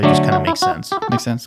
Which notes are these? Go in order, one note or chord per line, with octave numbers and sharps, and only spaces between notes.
D3 F#3 A3 D4
F#4
E4
F#4
G4
A4
G4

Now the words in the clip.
it just kind of makes sense. Makes sense.